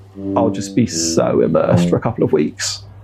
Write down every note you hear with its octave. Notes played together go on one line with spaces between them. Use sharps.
G2
E2
F2